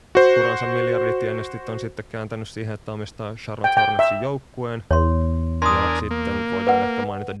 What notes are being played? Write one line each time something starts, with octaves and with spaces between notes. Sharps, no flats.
F#4 C5
G5
G5
E5
E2 C#5 C6
D4 A#4 G#5 C6 D#6
A#3
B4 F#5